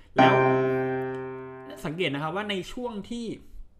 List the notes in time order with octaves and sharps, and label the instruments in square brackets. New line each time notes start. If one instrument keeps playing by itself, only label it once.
[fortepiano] C3 G5